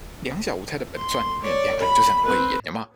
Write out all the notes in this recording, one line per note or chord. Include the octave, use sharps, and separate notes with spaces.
C6
C#5 D5
B5
C4 B4